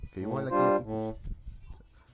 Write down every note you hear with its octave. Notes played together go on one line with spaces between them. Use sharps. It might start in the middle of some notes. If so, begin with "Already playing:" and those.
A2
G3 D4 F4 C5
A2